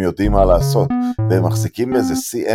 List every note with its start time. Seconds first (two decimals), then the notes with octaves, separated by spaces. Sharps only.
0.24 F#1
0.61 C#3
0.90 B3
1.19 A2
1.92 C4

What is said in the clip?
יודעים מה לעשות. והם מחזיקים באיזה שיא